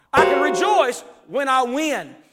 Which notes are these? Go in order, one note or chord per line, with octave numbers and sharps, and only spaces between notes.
F#4 G4 A#4 C5 C#5 F5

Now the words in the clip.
I can rejoice when I win.